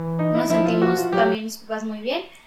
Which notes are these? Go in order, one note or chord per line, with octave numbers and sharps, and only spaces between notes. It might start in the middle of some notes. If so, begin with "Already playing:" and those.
Already playing: E3
D#4
E4
F3 E4
F4
F#4
F4
F#3 G4